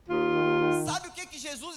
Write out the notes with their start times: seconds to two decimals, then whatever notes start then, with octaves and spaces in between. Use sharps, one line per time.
0.09 D#2 F4
0.26 D#3
0.43 D#2
0.59 D#3